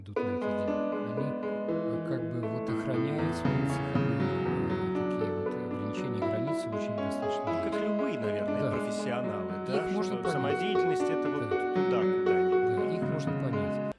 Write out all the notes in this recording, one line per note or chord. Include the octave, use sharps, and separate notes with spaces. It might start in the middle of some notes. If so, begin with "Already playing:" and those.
B3
G#3
D4
G#3
B3
G#3
E3
E3
E3
A3
A2
A2
E2
C#3
C#4
C#3
F#3
E2
F#3
D4
A4
B3
D4
F#3
E4
E4
G#3
C#4
G#4
E4
G#3
G#3
G#3
D4
G#3
G#3
F#3
F#3
F#4
F#3
F#4
F#4
F#4
D4
D4
F#4
F#3
F#3
F#4
F#4
G#3
C#3
C#3
G#3